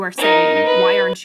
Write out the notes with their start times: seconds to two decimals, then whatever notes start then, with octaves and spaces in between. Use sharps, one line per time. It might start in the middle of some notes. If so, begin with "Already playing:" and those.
0.17 D#4 A#4
0.65 B4